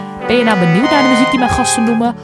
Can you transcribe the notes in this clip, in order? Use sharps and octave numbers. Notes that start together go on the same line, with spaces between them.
F#3 G3 B3
C4 D#5 F#5 A#5 C6
G4 G#4 C5 G5 G#5